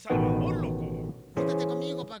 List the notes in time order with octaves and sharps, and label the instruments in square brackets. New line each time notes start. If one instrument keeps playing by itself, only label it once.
[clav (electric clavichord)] A1 B2 D#3 F#4 B4 F#5
E3 C#4 G#4 C5